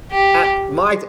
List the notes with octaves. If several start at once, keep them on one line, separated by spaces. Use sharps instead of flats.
G4